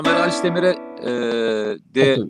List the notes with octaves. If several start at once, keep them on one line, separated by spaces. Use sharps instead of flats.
B3 C#4 D4 E4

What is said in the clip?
Ömer Halis Demir'e e, de Tabii.